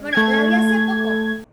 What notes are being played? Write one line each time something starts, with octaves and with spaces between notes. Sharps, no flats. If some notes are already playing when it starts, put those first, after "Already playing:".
A3 G#6